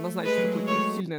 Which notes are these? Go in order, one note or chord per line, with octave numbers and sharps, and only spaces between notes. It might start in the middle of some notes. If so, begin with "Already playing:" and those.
Already playing: A3
G#3 B4
F#3
G#3
A3 C#5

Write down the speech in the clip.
назначит какое-то сильное